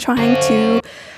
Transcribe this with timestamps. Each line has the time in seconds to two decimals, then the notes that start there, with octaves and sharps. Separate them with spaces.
0.17 D3 C#4 F#4 C5 F5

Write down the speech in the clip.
trying to